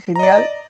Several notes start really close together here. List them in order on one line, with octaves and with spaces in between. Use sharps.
A#5 D#5 D5